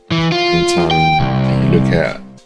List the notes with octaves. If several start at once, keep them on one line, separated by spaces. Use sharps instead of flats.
E3
F4
G5
C2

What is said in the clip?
in time and you look at